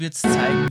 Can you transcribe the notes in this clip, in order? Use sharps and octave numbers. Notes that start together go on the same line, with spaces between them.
B2 F#3 A3 F#4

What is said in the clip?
wird zeigen,